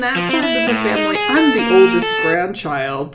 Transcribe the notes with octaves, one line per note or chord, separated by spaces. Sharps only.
F3
C4
E4
A2
D#4
G#4
A4
A#3
A4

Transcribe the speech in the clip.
that side of the family i'm the oldest grandchild